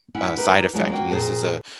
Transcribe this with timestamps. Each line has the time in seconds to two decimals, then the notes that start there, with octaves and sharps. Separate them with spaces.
0.15 C#4 E4 F#5
0.37 D#4 G4 A#4 B4
0.73 D#2 F3 F#3 G#3 D4 F4
0.89 A#3 C#4 F#4 G5
1.11 F2 A#2 G#4 A#4 C5 A5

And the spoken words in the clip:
uh, side effect. And this is a,